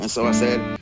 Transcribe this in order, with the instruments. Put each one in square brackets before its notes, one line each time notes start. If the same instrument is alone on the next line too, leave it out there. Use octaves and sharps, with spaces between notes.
[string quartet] A2 G3 D4 [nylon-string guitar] A3